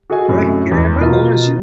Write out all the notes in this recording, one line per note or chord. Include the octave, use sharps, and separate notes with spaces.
F#4 G#4 A4 D#5 G#5
F#2 A2 C3
E2
B2 F4 A#4 D#5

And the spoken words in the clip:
é, é mais longe, né?